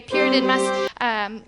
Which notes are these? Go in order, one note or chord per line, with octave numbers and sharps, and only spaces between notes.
G3 C4 G4 C5
G3 C4 G4 C5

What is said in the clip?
pierden más ah,